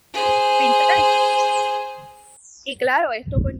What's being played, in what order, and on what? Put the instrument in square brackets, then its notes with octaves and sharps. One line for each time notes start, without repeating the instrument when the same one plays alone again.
[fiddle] G#4 C5